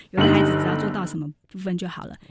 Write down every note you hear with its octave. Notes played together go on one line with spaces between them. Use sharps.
G1 D3 D#4 G4 F#7